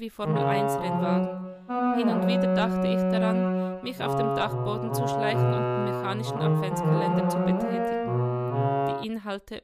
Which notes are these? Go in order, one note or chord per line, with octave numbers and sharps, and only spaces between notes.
D#3
C#3
F3
F#3
B3
B3
A#3
G#3
F3
F#3
F#3
C#3
B2
C#3
B2
C#3
D#3
F3
D#3
F3
F#3
F3
F#3
A#3
B2
C#3